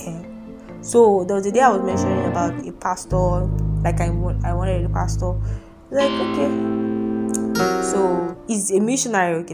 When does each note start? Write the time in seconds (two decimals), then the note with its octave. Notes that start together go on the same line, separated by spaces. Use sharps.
1.51 A#3 C4
1.90 F#2 B2 D4
3.11 G#1 D#3
6.00 A2 C4 E4 G4 C6
7.55 F#3 A#4